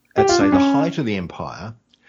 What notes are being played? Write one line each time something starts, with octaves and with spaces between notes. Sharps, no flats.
G4
F4
D4
C#4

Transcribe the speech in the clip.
at say the height of the empire